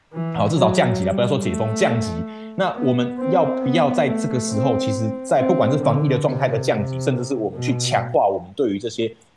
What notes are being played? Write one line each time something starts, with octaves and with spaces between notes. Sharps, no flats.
E3
F#3
G3
A3
B3
C4
B3
A3
C4
C4
D3
C3
C3
B2